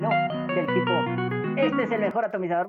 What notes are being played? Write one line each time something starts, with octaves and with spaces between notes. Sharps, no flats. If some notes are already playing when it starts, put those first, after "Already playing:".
Already playing: D#3 F#3 B3
F5
D#3 F#3 B3 D#5
C#5
B2 F#3 B3 B4
A#4
B2 F#3 B3 F4
F#4
G#4
D#3 G#3 B3 F#4
D#4
C#4
D#3 G#3 B3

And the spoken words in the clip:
no, del tipo, este es el mejor atomizador.